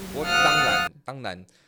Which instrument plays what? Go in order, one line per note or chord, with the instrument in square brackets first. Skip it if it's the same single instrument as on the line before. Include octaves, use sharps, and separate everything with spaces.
[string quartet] F5 F#5 A5 D#6 F6 F#6